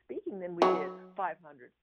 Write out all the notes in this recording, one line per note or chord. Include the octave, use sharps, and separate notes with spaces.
F#3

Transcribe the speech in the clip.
speaking, than we did 500,